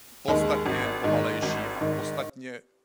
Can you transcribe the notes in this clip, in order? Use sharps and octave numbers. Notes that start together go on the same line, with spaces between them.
D#2 D#3 G#3
G#1
G#2 D#3
G#1
G#2 D#3